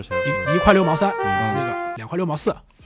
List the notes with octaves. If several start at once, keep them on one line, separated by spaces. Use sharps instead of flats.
C5
D5
A#4
G4
F4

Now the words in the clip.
少钱？嗯。一一块六毛三，那个两块六毛四，